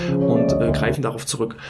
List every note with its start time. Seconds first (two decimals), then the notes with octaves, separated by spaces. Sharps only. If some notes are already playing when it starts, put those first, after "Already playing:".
Already playing: F3
0.08 C#3
0.22 C#5
0.28 A3
0.35 D5
0.48 D2 C#5 D#5
0.68 D2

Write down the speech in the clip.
und äh, greifen darauf zurück.